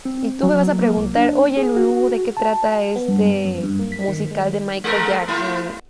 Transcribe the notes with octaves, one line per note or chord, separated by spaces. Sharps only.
C4
F#3
A#3
C2
D4
G#4
F#4
A5
B3
G2
F#2
G2
A#3
B6
D#3
G#3
G#3 A4 A#4
A3 E4 F4